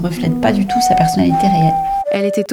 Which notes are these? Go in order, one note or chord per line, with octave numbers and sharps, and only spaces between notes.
B3
F#5
G5
D5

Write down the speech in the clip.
reflète pas du tout sa personnalité réelle. Elle était